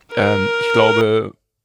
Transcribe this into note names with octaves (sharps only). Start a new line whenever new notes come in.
A#4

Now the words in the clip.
Ähm, ich glaube,